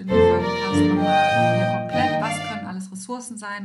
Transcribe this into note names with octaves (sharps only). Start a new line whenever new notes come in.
F2 C3 F3 A#3 A4 C5
A#4 D5
G2 D3 F3 A#3
D#5 G5
A#2 F3 A#3
G2 D#3 A#3 D#5 G5
D5 F5